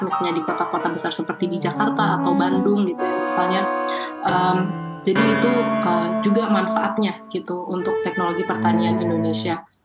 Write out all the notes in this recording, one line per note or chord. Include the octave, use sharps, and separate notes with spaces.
G5 A#5 C#6 D#6 E6
E4 A4 D#5
A#4 B4
G3
D3
C#4
E3
C#4
B3
B3 D#4 F4 C#5
D3 E3 C5 G5 F#6
G2 C#3 A3
A4
A2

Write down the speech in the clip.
misalnya di kota-kota besar seperti di Jakarta atau hmm. Bandung gitu ya misalnya um, jadi itu uh, juga manfaatnya gitu untuk teknologi pertanian Indonesia